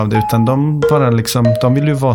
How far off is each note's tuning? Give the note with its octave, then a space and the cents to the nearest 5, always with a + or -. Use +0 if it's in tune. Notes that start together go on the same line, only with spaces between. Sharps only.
G#5 +25
A#4 +0
D#5 -5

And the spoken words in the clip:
av det, utan de bara liksom, de vill ju vara